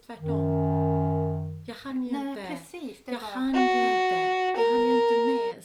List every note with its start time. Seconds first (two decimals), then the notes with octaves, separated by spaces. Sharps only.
0.18 F#2 D#3
3.54 F#4
4.56 A#4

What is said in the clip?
tvärtom. Jag hann ju Nej inte. precis, Jag var, hann ju inte. Jag hann ju inte med.